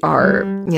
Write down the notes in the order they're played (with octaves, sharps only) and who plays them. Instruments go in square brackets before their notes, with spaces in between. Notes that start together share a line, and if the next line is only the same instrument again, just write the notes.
[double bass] G3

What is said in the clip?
are, you